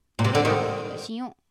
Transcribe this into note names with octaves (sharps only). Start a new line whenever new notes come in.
A#2
C3
D3
D#3